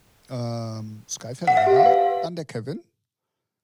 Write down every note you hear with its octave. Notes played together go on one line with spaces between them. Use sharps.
F#5
E5
G4
F5
B4